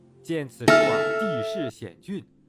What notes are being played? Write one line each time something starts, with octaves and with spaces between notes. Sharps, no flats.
A4 E5 F6